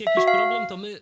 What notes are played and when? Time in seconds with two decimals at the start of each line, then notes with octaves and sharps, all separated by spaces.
0.07 E5
0.17 F#4
0.28 F5